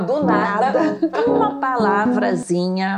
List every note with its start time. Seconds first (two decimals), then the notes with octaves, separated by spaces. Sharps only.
0.22 F#2 D#3 F#3 B3 D#4
0.74 C#3 G#3 D#4
1.26 F#2 D#3 B3 C#4 G#4
1.80 F#3 G#3 C#4 G#4
2.05 B3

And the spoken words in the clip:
do nada, uma palavrazinha